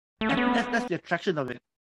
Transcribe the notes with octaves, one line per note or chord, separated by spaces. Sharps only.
A3
C#4
B3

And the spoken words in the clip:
and that's that's the attraction of it